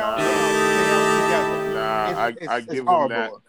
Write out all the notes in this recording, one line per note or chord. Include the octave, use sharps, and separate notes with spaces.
D#3 A3 D#4 E4 G4 D#5 A5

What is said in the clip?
nah. They are stale together. Nah, It's- I, it's- I give him that.